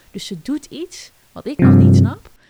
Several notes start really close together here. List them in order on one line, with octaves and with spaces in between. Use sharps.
F3 C3 G2